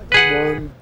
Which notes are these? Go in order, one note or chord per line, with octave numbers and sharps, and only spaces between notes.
G#4 B4 F#5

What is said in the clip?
it does. want